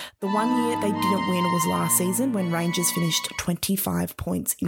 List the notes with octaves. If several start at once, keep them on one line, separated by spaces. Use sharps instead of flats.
G#2 F3 A#3 D#4 A5 B5
A#5 C6
A#2 F3 A#3 D4
B5 C#6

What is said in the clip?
The one year they didn't win was last season when Rangers finished 25 points in